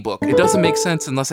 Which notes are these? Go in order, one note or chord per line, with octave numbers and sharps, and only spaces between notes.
D4
B4
A4
D#4
A4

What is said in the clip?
book. It doesn't make sense unless